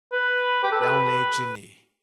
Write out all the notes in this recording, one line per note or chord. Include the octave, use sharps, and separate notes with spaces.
B4
G4
A4
B4